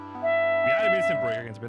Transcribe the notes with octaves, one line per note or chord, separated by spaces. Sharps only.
E5